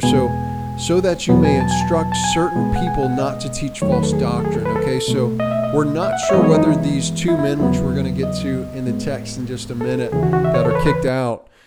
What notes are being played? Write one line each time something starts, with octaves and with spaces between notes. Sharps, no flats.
E2 B2 G#3 B3 G#5
E2 B2 F#3 B3
G#5
A5
G#5
A5
A5
G#5
B2 G#3 B3
F#5
G#5
F#5
D#5
E2 D#3 F#3 A3 C#5
B4
A4
G#4
A4
G#4
A4
B4
A4
B2 A3
D#5
E5
D#5
E5
F#5
E5
C#5
F#2 E3 G#3 B3 D#5
C#5
D#4
E4
E4
E4
E2 C#3 F#3 B3 E4
D#5
A2 G#3 B3
A4
D#2 C#3 E3 G#4
F#4
F#4
E5
C#5
A4
C#5
B4
B4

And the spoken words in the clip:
So, so that you may instruct certain people not to teach false doctrine. Okay, so we're not sure whether these two men, which we're going to get to in the text in just a minute, that are kicked out,